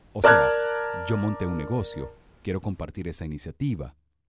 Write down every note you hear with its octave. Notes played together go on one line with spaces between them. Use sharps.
A#4 D5 A5 F6 F#6 G#6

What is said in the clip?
O sea, yo monté un negocio, quiero compartir esa iniciativa.